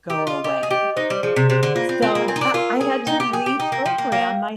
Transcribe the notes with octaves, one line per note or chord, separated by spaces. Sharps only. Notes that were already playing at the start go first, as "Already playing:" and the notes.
G4
D#5
F4
G4 D#5
G#4
G4 D#5
D#4 C5
G3
F3 G#4
C3
C3 C5
D3
A#3 F4
C4
C4 A#4
A#3
C4 G#5
D#4
D4
F4 A#4
G#4 G#5
D#4 G5
G4
G#4 G5
G4
D#4 G5
A#3
F3 G5
A#3
A#3 F5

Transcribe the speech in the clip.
go away. So ah, I had yeah. to reprogram my